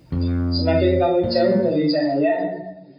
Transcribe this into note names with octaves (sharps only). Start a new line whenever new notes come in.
F2
A#2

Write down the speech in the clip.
Semakin kamu jauh dari cahaya,